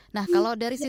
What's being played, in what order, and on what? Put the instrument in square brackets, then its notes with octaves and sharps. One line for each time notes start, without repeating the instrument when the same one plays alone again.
[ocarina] F4